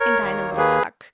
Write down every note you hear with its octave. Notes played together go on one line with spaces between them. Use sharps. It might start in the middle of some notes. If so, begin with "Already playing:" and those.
Already playing: A#4 C#5
D#2 D#3 A#3
G#4 B4